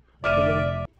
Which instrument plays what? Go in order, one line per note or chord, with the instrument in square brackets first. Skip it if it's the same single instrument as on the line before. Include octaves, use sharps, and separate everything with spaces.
[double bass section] F1 [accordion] D5 [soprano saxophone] E5 [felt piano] D6 F6 D#7